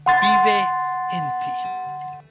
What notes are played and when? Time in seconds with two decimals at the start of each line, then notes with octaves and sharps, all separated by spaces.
0.06 F#5 C6 A6